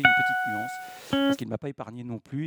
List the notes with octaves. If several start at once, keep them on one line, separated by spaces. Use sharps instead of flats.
F#5
C#4